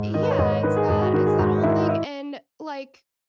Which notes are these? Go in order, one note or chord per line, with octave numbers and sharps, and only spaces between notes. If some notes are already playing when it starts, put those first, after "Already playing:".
Already playing: G#2
D#3 D#5
B4
C#5
G#2 D#5
C#5
D#3 B4
G#4
G#2 G#4
F#4
D#3 F#4
G#4
G#2 F#4
D#3 E4
E4